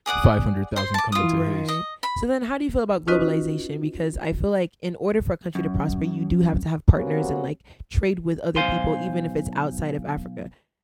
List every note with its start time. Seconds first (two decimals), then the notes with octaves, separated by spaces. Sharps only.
0.06 G#4 D5 F#5 D#6
0.76 C5 C6
0.94 A5 D6
1.12 F4 D#6
1.68 D#5
2.03 B5
3.07 C#4 D#4 F4 F#4 B4 D#5
5.55 F#2
6.96 C3 F#3 A#3 B3 C#4 F#4
8.56 B1 C5 F5 G#5 C6